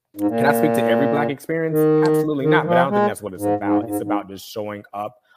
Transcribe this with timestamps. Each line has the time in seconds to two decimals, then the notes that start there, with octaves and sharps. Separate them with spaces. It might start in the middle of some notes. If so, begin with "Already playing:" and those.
0.17 G#2
0.26 A#2
1.70 D#3
2.41 D#3
2.60 D#3
2.65 F3
2.89 G#3
3.37 G#2
3.60 G#2
3.77 A#2
3.84 G#2
4.02 G#2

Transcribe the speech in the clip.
Can I speak to every Black experience? Absolutely not. But I don't think that's what it's about. It's about just showing up